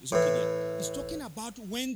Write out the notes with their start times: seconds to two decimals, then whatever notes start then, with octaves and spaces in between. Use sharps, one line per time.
0.12 A2 E3